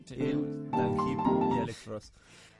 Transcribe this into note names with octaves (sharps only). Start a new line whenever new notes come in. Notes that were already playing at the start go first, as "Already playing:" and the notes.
D3 A3 C4
G2 D#3 G3 A#3 A5
C6
A5
F2 C3 D#3 G3 A#3 A#5
A5
A#5